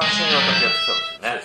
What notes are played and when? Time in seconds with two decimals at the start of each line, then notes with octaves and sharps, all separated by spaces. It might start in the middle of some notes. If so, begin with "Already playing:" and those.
0.02 G#3
0.30 F#3 G3
0.54 E5